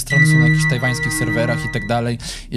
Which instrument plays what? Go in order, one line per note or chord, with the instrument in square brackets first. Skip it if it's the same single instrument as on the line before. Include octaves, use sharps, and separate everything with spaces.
[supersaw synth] D#3 [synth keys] B6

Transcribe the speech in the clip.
strony są na jakichś tajwańskich serwerach i tak dalej. I